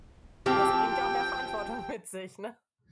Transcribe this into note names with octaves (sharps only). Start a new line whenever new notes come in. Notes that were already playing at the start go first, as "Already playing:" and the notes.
F3 C4 G4 G5